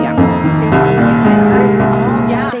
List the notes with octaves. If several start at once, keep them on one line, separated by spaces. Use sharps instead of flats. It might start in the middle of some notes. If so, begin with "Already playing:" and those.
Already playing: F2 D#3 A#3 D#4
F2
D#3
C2
A#2
G#3
C2
C2
A#2